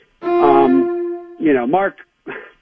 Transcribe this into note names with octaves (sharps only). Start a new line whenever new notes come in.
F4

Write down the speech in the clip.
Um, you know, Mark.